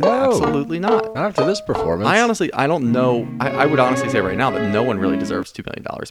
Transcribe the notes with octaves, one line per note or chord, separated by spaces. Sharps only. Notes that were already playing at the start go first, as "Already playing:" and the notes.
C#5
A#3
A3
D#5
A3
C3 D#3 A#3
G2 C3 C#4 F#4 G#4 C#5
C#4 G#4 E5
G#3 C#4 E4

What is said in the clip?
No. Absolutely not. Not after this performance. I honestly, I don't know. I, I would honestly say right now that no one really deserves two million dollars